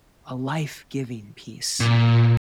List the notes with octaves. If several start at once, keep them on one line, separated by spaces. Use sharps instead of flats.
A#2